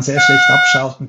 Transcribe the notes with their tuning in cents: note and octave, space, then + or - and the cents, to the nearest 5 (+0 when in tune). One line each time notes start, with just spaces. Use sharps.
F#5 -35